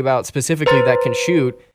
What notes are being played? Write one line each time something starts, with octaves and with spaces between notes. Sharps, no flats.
B4 C5 A#5 C6 A6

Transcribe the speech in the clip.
about specifically that can shoot